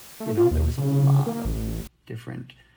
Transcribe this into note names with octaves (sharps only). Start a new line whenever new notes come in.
A3
F4
D#2
C#3
A#3
A1